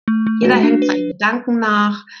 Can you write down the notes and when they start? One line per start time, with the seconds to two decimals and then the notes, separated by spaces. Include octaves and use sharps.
0.08 A3
0.27 A3
0.45 F#4
0.63 D4
0.82 B4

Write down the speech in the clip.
Jeder ja. hängt seinen Gedanken nach,